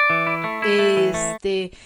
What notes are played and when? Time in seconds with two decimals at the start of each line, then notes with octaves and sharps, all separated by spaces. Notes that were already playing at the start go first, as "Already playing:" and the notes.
Already playing: D5
0.10 E3
0.27 E4
0.44 A3
0.62 E4
0.79 A3
0.97 E3
1.14 A3